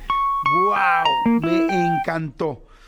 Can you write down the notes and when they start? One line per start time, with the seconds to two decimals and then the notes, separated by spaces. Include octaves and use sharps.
0.10 C#6
0.46 C#6
0.76 G5
1.05 A#5
1.26 A#3
1.44 E4
1.69 G5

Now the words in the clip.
¡Wow! Me encantó.